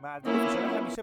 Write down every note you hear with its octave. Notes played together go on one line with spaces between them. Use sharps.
A#3 B3 C#4 E4 F4